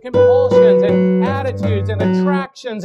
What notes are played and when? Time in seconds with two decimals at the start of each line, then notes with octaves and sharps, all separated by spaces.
0.14 G2 B4
0.51 F#3 B4
0.89 F#3
1.26 G2
1.63 G2
2.00 F#3